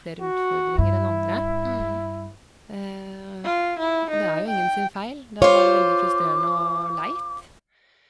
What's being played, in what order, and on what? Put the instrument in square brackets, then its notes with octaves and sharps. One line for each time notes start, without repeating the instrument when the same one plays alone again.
[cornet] F#4
[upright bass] G2 [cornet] E4
[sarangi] F4
E4
D#4
G5
[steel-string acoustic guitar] F4 C5 [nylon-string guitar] C#5 [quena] D6